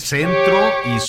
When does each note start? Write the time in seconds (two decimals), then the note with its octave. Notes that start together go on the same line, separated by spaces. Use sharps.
0.24 G4 C#5